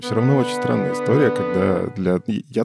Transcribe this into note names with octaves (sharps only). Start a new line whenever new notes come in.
D3 B3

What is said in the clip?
все равно очень странная история, когда для... Я